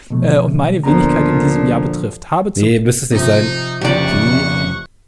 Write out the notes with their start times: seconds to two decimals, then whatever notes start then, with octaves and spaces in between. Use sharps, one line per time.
0.10 B2 F3 A3
0.84 D2 A#2 D3 F3 B3 A#5
3.12 C3 F3 D#4
3.81 F2 C#3 G4 D5 F#5 C#6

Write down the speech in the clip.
Äh, und meine Wenigkeit in diesem Jahr betrifft. Habe zum Nee, müsste es nicht sein. Die,